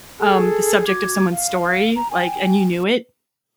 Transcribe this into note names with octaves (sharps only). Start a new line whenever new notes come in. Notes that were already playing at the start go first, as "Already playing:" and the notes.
G#4 A4
F#4 D6 G#6
F5
A#5
G5 G#5